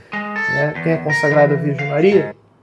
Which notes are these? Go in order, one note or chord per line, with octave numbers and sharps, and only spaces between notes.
G#3
A4
E2
A#4
E3
F5
G#2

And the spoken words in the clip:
Né? Quem é consagrado à Virgem Maria,